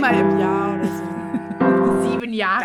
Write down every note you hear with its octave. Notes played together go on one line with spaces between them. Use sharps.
G2 E3 G3
G1 G2 F3 C4 G4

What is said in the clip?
einmal im Jahr oder so. Sieben Jahre.